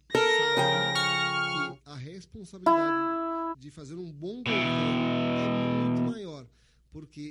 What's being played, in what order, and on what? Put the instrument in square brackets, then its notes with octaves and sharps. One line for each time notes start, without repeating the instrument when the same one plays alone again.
[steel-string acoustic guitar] A4 [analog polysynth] A#4 [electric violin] A#6
[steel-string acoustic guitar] C#3 F3 G5
[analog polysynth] C#6 F6
[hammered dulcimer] E4
[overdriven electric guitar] B2 E3